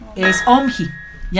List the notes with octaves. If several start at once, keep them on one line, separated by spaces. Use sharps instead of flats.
G#6 A#6